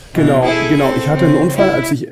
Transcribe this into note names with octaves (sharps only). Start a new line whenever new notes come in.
B2 E3
E4 G#4 A4
C4 A4
C#3 C4
E4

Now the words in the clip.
Genau, genau. Ich hatte einen Unfall, als ich